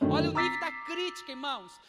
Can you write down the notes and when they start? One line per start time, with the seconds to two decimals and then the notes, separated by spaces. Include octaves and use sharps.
0.01 F#2 A2 D3 D#3
0.35 A#5 D6 E6 A6 B6 C7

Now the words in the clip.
olha o nível da crítica, irmãos.